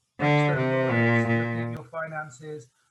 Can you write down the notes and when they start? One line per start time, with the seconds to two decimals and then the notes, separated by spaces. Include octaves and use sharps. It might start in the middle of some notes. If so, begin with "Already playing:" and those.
0.20 D3
0.56 C3
0.91 A#2
1.27 A#2